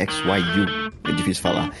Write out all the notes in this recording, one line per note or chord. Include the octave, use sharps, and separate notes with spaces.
D#3
F3
G3
A3
A3
D4
D4